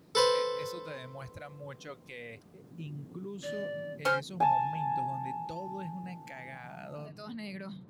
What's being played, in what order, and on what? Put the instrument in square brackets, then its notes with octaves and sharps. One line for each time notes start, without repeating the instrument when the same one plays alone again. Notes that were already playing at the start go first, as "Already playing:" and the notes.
[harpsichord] A4 B4 C5
[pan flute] D5
[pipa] C#4 C5 [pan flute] F6
[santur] G#5 A5